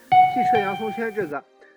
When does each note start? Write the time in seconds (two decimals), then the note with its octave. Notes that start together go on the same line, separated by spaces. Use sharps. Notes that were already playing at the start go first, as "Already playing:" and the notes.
0.12 F#5
0.55 G5